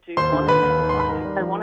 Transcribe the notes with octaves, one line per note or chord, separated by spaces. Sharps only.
D#2 C5 C6
D3
D#2 B4 B5
D#2
D#3
G#2 C6
B5
D#3 A#4 A#5
G3
F3